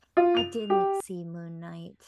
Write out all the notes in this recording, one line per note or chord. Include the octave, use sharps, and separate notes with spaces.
F4
F7
G4